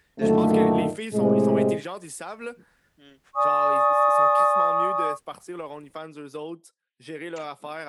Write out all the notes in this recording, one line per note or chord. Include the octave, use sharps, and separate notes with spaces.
F#2 A#2 D3 D#3 A3
A2 C3 G#3
D5 G#5 C#6 D#6